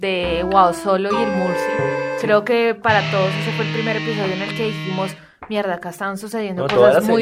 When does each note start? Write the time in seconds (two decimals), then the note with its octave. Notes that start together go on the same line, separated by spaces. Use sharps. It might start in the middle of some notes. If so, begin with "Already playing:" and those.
0.24 C2 E4
1.10 D#2 C#4 C5 G#5 A#5 D6
1.43 D4 A4 B4
1.79 C#3
2.89 D#3 E5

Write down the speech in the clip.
de Wow Solo y el Murci. Creo que para todos ese fue el primer episodio en el que dijimos, mierda, acá están sucediendo No, toda la cosas muy...